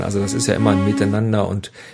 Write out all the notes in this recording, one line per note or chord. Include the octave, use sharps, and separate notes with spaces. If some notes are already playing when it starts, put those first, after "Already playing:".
C#4
C#4